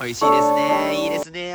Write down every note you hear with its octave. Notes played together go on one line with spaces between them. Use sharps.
A3 D4 A4 C#5
G3 D4